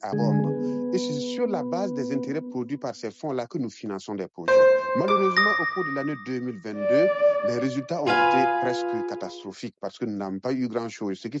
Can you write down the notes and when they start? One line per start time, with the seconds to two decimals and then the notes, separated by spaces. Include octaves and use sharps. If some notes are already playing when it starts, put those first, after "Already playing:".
0.13 D3 G#3 G#4
0.44 B3
4.48 C5
5.08 D6
5.37 D#6 A#6
6.78 D5
8.07 F4 G#4 B4 F5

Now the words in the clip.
à Rome. Et c'est sur la base des intérêts produits par ces fonds-là que nous finançons des projets. Malheureusement, au cours de l'année 2022, les résultats ont été presque catastrophiques parce que nous n'avons pas eu grand-chose, ce qui